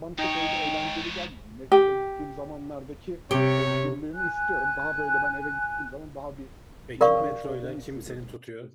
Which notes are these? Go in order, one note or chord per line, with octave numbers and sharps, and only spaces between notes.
G#2 D#4 C#5 G5
G4
C3 G4 C#5
G#5 F#6
A#4 D5 F5 C#6